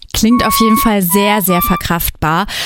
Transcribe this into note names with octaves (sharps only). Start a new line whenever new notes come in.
C#6
B5
D6